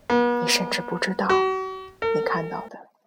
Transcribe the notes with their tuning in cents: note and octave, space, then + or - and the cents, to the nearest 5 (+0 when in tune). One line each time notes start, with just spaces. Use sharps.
B3 -40
F#4 +40
A#4 -45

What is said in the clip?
你甚至不知道，你看到的